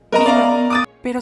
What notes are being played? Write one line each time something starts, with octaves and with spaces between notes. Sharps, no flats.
B3 C#4 A#4 D#5 A#5
D5 E5 F5 A#5 D6
B3
D6 D#6 A6